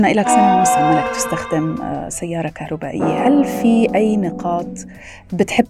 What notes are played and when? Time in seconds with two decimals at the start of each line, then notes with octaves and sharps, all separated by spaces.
0.23 B3 D#4 F#5 B5 D6
0.60 A#3 C5
1.22 D6
3.00 F#3 G#3 A#3 B3 C#4 D4